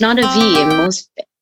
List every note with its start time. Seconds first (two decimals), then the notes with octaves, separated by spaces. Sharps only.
0.22 C4
0.40 G4
0.55 G4
0.70 G5